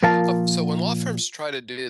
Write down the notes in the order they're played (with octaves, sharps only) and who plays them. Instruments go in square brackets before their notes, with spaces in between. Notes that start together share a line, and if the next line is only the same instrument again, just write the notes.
[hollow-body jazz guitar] A#2 F3 A#4 F5 A5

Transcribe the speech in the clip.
Uh, so, when law firms try to do